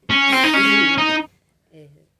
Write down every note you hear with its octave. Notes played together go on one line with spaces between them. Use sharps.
C#4
C4
D#4
C#4
D#4